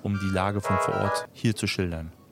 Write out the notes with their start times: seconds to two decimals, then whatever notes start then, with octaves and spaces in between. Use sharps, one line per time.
0.14 D6 F6 G6
0.36 C5
0.64 G#4 A#4 B4 C#5 D#5 E5
0.91 A#4 E5 G5 B5 F6
1.04 D4 B4 D#5 G#5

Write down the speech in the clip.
um die Lage von vor Ort hier zu schildern.